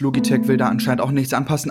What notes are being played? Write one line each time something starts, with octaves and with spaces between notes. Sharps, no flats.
A3 B3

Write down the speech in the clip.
Logitech will da anscheinend auch nichts anpassen.